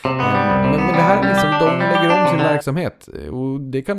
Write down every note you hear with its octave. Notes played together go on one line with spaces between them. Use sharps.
C3
B3
G3
C2
C3
B3
G3
C2
G3
G4
D4
C3
G3
G4
D4
C3
D3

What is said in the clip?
Ehm, men, men det här är liksom, de lägger om sin verksamhet och det kan